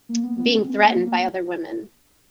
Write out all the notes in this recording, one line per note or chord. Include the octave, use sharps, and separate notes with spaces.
A#3
B3
B3
C#4
C4
B3
A#3
A#3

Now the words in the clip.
being threatened by other women